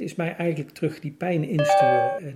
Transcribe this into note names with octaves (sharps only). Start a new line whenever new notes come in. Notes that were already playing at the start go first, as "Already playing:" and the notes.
D5
G5
C#5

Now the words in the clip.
is mij eigenlijk terug die pijn insturen. En,